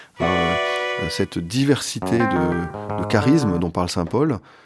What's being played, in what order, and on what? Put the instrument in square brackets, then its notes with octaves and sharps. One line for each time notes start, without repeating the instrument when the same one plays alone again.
[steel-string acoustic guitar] F#4 E5 F#5 [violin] B4 [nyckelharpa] D5 C#6
[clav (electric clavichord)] F#2
C4
D#3
G4
G#2
G#2
D3
D3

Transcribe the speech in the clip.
hein, euh, cette diversité de, de charismes dont parle saint Paul.